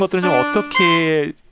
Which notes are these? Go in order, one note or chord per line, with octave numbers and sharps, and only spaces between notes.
D4
C6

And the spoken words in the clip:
것들은 좀 어떻게